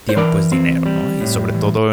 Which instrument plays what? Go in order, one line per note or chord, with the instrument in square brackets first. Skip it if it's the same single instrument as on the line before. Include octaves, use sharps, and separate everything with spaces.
[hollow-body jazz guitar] C5
E3 A#4 D5
C4
G3
A2
E3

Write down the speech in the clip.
tiempo es dinero, ¿no? Y sobre todo